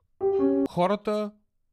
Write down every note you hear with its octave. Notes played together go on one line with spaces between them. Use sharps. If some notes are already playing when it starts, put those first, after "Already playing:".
G4
C#4